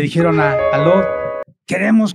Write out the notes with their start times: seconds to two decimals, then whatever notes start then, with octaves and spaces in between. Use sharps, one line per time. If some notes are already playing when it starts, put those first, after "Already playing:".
0.20 G#4
0.40 D#5
0.59 C#5
0.78 B4
0.98 C#5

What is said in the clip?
dijeron a, a Lot, queremos